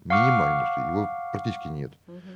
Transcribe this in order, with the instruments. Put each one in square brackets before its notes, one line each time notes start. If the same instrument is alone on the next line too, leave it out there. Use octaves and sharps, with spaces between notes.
[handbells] F5 F#5 C#6 D6 F6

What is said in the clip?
минимальнейший, его практически нет. Угу.